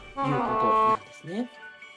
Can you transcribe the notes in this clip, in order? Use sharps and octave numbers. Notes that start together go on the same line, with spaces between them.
C#4
C4
B3
A#3
A3